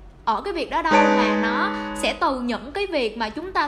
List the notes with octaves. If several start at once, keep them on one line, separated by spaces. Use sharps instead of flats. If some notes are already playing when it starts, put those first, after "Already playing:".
G#3 D#4 B4 C#5 A5 D7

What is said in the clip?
ở cái việc đó đâu mà nó sẽ từ những cái việc mà chúng ta